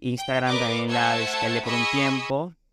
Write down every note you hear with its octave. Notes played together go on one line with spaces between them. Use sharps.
G5
A#4 B4 D5 D#5 D6
A3 C5 F#5 A5 E6 G#6
G#4 D#5 B5 C#6 D#6 E6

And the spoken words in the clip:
Instagram también la desinstalé por un tiempo,